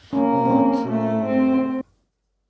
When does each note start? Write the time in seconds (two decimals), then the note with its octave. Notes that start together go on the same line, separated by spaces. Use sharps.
0.13 A#3 C#4
0.45 C4
0.50 C#4
0.86 A3
1.23 C4